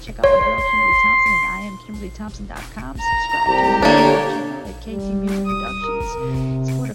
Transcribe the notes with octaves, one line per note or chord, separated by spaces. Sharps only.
C#5 C6
A#5
C2 G4
D3 A#3 D4 C#5
G3
D#6
A#4
C3